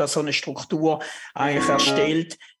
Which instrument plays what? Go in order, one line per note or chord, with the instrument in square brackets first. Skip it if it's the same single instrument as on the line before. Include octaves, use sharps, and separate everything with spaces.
[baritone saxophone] D3
[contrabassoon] C2 [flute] C#6
[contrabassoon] C#3 [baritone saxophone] C#4 [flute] D#5
[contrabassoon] D2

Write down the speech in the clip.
da so eine Struktur eigentlich erstellt,